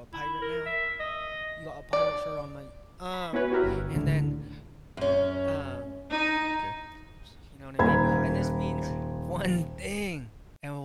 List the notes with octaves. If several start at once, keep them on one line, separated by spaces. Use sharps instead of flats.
E4
A#4
E5
D#5
D5
B5
B3 C#4 E4 F#4 B4 C#5
F#4 G4 A#4 B4 E5
G1
C#2 A2 D3
F#2 C#4
D#4
D#1 C5 A#5 B5 G#6